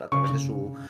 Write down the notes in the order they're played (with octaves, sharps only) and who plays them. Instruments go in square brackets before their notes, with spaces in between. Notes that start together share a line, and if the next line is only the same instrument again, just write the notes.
[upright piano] C#3 [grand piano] C#6
[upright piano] C#3